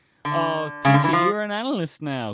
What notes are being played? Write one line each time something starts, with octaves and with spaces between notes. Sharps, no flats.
D3
C#3
D3
E3
F3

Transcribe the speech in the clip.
Oh, teacher, you are an analyst now.